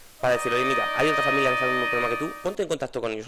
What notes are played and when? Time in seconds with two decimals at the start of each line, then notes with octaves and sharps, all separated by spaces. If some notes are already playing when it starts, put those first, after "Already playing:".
0.20 D#4 D5 D#5